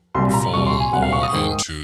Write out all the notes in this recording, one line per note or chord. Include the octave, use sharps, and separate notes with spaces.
C2 A#2 F#3 C6
A#5
C2 A#2 F#3 C#6
C6
G#5
C2 A#2 F#3 F#5
F5
C#6
D#6
G#2 D#3 G#3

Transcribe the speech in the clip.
form or into